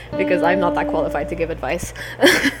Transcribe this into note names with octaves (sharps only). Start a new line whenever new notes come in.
D4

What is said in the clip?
because I'm not that qualified to give advice.